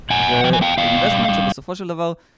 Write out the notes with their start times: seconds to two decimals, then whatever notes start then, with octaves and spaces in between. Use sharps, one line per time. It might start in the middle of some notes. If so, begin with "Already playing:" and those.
0.10 A#2 F#5 G#5
0.27 A#2
0.44 F3 G5
0.53 G#5
0.61 B3 F5 G5
0.77 B3 F5 G5
0.94 B2
1.11 G3
1.28 G3